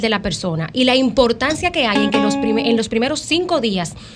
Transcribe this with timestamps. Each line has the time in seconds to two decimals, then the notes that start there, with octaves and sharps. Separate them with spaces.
1.95 C#4
2.14 C#4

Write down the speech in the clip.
de la persona. Y la importancia que hay en que los en los primeros cinco días